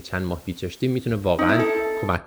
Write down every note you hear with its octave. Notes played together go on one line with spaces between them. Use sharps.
D#4
E4
A4